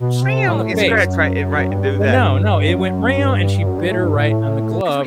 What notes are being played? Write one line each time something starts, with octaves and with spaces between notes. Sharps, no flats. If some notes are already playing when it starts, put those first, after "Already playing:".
Already playing: B2
C3
A2
F#2
F#2
G2
F#2
G2
F#2
G2
A2
G2
A2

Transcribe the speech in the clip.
the face? Scratch, right, right, do that. no, no, it went round and she bit her right on the glove.